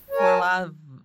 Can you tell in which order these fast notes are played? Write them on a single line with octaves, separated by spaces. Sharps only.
C#5 A#4 G#5 A5